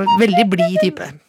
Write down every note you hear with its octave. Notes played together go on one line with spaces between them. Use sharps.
A#5
F5
E5
D#5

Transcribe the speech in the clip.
Veldig blid type.